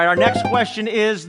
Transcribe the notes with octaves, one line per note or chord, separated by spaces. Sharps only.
C5
F#5
F5
G5
F#5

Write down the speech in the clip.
right. Our next question is